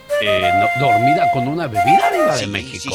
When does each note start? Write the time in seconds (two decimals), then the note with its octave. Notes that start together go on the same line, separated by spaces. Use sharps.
0.10 D5
0.26 D#5
0.42 F5
1.75 F5
1.86 G5
2.01 F5
2.13 F5
2.17 D#5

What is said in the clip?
eh, no- dormida con una bebida diva de México.